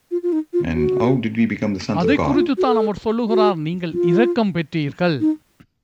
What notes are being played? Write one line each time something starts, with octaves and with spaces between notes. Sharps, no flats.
F4
F4
D#4
F4
F#4
A4
F4
F#4
A4
F#4
F4
D#4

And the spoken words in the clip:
And how did we become the sons அதை of God? குறித்து தான் அவர் சொல்லுகிறார் நீங்கள் இரக்கம் பெற்றீர்கள்